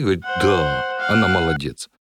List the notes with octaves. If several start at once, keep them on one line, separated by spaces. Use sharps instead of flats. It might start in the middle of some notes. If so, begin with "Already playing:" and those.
C5 F#5
F5 F#5